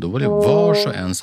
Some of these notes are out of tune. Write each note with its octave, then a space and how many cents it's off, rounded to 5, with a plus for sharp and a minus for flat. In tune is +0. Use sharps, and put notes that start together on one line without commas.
G#3 -15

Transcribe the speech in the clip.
då var det vars och ens